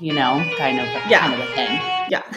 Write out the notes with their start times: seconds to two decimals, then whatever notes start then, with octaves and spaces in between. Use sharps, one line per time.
0.10 D5
0.24 D5
0.38 B4
0.52 A#4
0.66 G#4
0.80 G#4
0.95 A#4
1.09 B4
1.23 D5
1.37 A#4
1.52 G#4
1.66 F#4
1.80 F#4